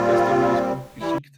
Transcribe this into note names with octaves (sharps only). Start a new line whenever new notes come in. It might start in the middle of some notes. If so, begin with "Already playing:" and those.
Already playing: A#2 G3 C4 F4
E3 G3 E4